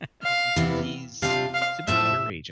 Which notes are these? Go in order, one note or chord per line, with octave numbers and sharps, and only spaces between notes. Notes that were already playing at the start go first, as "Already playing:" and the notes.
F5
E2 C3 E3 B3
C3 G3 D4 F4 F5
F5
A2 F3 A3 E5